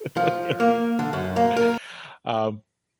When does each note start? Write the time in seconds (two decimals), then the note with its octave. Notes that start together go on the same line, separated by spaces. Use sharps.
0.17 F3
0.60 A#3
0.99 D3
1.13 F#2
1.36 A#3
1.57 A#4